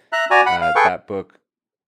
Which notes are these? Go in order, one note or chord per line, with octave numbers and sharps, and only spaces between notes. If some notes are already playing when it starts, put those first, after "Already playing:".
E5 A#5 F#6
F#4 D5 G#5 A#5
F#5 B5
F5
G#4 A4 B4 G5 C#6